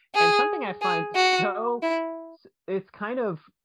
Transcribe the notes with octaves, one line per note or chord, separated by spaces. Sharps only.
G#4
G#4
F#4
E4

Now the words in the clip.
and something I find so, it's kind of